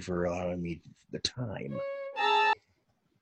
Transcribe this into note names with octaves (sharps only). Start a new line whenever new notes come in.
C#5
G#4 A5 A#5 E6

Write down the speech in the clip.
for allowing me the time